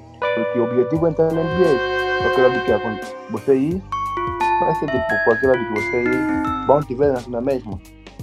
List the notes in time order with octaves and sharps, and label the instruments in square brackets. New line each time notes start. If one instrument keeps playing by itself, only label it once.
[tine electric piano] B4 D5 D6
[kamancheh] F#4 C5
[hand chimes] C#6
F4
A5
E5
G#6
F4
C7
D#4
C4
E6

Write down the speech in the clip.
porque o objetivo é entrar na NBA. Qualquer lado que você ir, vai ser tipo, qualquer lado que você ir, vão te ver na, mesma.